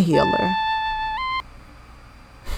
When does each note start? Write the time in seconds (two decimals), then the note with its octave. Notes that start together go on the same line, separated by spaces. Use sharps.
0.13 A5
1.18 C6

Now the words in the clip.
healer.